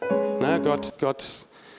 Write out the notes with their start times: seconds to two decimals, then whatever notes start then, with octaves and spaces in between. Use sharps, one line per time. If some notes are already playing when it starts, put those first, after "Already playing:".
0.02 B4
0.10 G#3 C#5
0.46 F#2